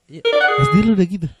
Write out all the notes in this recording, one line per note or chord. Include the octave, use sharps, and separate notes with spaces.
A#4
D5
F#5
G#4